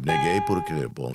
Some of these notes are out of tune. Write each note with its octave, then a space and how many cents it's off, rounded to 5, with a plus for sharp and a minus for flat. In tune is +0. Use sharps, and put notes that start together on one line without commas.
G4 +45 G#5 +0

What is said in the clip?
neguei porque, bom,